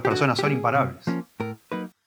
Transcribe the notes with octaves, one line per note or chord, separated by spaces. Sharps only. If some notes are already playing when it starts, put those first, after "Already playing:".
G4
D3 F#4
G4
G3 A#3 G#4
C3
F3 A#3 C#4
A2 A#4
F#3 A#3 D#4 B4